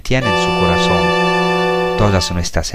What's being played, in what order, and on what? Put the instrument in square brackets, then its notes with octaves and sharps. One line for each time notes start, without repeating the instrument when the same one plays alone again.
[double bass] F3 [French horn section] F#4 B4 [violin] D5 A5